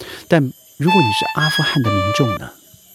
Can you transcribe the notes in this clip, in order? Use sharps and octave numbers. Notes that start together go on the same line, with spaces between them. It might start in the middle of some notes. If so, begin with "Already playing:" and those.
A5
G#6
D5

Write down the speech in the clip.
但如果你是阿富汗的民众呢？